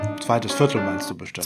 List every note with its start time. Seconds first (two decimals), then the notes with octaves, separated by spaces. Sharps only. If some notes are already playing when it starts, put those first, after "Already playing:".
Already playing: D4 D#4
0.49 C#4
0.77 D4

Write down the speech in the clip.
Zweites Viertel meinst du bestimmt.